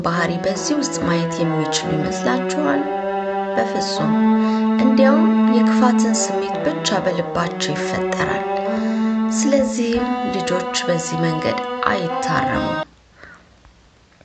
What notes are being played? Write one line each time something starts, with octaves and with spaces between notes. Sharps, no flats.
F#3
E3
E3
D#3
F#3
G3
A3
A3
G3
E3
D#3
F#3
G3
A3
B3
B3
C4
D#4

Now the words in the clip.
ባህሪ በዚህ ውስጥ ማየት የሚችሉ ይመስላችኋል? በፍጹም። እንዲያውም የክፋትን ስሜት ብቻ በልባቸው ይፈጠራል። ስለዚህም ልጆች በዚህ መንገድ አይታረሙም።